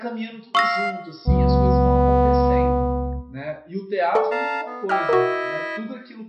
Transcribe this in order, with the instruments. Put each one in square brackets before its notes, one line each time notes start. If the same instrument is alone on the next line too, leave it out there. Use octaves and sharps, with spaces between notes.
[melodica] F5 [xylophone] C#6 E6 A#6
[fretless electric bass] C#2 F#3 [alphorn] B3
[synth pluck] A4 D5 C#6
[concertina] F5 A5 A#5
B3
[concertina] E4 D#5 E5 [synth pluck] G5 D6 F6
[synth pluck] F#4 A#4